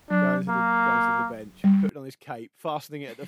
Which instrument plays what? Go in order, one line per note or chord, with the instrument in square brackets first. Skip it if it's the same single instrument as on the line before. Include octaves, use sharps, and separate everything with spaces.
[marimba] F#3 [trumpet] D4
[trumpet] A#3
[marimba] G3